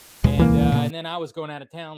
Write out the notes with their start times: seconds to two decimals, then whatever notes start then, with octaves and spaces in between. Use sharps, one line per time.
0.24 D#2 B2 G#3
0.37 C#2 E3 A#3
0.72 A#2 C#3 A#3